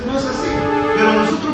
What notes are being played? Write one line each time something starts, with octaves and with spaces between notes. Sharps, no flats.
D4 G#4 A4